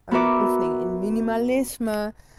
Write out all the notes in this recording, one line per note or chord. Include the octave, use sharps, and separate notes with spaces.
B3 F#4 A#4 E5 D6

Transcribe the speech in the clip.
een oefening in minimalisme.